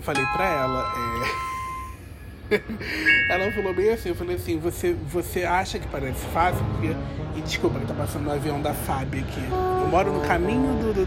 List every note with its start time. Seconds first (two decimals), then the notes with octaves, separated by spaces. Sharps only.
0.15 G#5 C6 E6
3.06 G#6 A#6 C#7 E7 F7
6.46 A1 G#2 C3 D#3 G#3 A3
6.83 C#3
7.17 D#3
7.56 A2 D#3 A#3
7.91 G#2
9.51 F#4
10.01 D3
10.43 D3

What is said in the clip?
falei pra ela. É, ela falou bem assim, eu falei assim, você, você acha que parece fácil? Porque e desculpa que tá passando o avião da FAB aqui. Eu moro no caminho do, do,